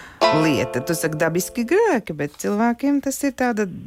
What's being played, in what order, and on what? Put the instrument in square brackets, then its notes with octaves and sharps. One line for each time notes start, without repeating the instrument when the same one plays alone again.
[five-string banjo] F3 A3 B5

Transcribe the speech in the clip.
Lieta. Tu saki, dabiski grēki, bet cilvēkiem tas ir tāda